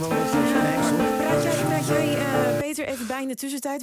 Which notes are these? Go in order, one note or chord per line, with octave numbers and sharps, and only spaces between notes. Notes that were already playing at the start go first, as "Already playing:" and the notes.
A3 C4
A#3 D4
C4 D#4
A#3 D4
A3 C4
A#2 D3
C3 D#3
A#2 D3
A#2 D3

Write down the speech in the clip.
Maar Rotterdamse Ja. Nee, maar goed. Praat jij, praat jij eh, Peter, even bij in de tussentijd?